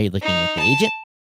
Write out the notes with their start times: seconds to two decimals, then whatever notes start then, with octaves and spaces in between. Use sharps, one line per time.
0.23 D#4
0.59 A5